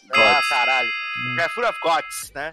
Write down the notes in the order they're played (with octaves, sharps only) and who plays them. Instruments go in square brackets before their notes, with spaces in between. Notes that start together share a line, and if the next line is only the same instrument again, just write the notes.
[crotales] D#6 E6 G#6 C7 D#7 F#7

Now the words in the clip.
sei lá, caralho. É Fury of Gods, né?